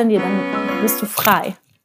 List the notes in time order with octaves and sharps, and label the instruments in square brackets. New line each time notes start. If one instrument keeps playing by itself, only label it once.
[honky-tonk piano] F#3 [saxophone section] B3 C#4
[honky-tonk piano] G#3 E6
F4 C#5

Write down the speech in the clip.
in dir, dann bist du frei.